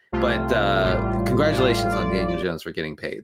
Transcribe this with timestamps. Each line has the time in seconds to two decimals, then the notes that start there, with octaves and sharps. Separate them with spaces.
0.12 C2 C3 A3 F4
0.84 A1 A2 G3 F4
1.50 D5
1.56 A1 A2 G3 F4 F5
1.92 D5
2.28 D5